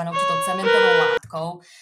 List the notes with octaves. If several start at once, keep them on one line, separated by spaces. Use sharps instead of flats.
C#5
A#4 B4